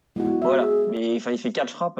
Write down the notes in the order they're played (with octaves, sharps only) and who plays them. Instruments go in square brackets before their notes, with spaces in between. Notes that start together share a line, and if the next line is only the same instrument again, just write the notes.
[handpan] G#3 B3 F#4 [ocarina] E4
[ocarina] F#4 [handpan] E5
[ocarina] G#4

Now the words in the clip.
Voilà, mais enfin, il fait quatre frappes.